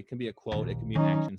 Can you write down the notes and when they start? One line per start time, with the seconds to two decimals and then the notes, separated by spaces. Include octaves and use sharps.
0.52 A#1 D#2
0.95 D#3 F#3 C#4 D#4